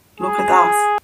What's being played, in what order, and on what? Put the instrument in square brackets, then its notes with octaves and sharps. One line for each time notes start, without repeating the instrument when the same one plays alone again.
[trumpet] G#4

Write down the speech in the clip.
look at us,